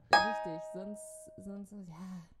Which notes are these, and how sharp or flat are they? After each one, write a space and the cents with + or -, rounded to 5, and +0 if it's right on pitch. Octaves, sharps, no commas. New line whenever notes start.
D#4 +15 G#5 +0